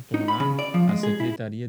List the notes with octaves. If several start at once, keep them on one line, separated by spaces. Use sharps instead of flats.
D#4
B5
C#3
D5
F3
G#3
G#4
E4